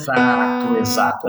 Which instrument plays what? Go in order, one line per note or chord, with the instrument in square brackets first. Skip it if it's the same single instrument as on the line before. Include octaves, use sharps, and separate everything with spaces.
[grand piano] B3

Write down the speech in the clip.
Exato, exato.